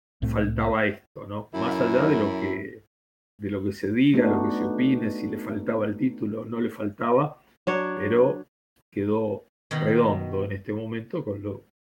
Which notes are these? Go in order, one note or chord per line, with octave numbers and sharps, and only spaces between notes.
C2 A2 A3 C4
F#2 E4
A3 B3 D4 D#4 F#4
F#3 D4 C#5
B2 D#3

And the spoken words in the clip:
faltaba esto, ¿no? Más allá de lo que de lo que se diga, lo que se opine, si le faltaba el título o no le faltaba, pero quedó redondo en este momento con lo,